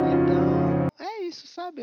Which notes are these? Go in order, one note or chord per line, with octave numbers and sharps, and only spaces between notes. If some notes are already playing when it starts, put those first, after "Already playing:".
Already playing: F2 C#3 F3 C4 C#4 D#4 F4 F#4
C#4 F4